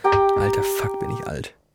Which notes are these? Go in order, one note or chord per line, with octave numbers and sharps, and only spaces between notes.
G4 G5 A#5